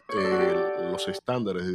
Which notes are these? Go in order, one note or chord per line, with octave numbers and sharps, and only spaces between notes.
C#5
D5
A4
F#4
G4